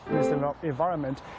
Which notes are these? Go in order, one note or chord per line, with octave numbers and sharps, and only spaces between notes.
A3 C4 G4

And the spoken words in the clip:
environment